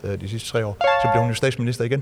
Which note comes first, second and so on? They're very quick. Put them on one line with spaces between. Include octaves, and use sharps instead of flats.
F5 C#5 A5